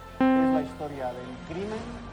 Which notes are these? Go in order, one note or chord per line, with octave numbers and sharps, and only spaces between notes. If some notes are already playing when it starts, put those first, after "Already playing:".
C4